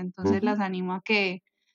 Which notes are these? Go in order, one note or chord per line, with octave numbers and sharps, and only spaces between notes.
G2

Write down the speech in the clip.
Entonces las animo a que,